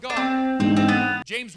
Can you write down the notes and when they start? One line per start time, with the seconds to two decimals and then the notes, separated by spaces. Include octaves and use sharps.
0.10 D4
0.17 C4
0.59 G#2 E3 G#3 C4 D4
0.77 C4
0.88 B3